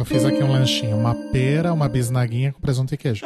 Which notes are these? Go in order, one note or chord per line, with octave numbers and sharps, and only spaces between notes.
A3 D4 D#4 C5 D5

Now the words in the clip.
Eu fiz aqui um lanchinho. Uma pera, uma bisnaguinha com presunto e queijo.